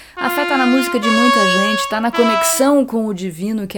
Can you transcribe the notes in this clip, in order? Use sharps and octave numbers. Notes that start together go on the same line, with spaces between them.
F4
C#5
E4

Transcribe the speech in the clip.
a fé está na música de muita gente, está na conexão com o divino que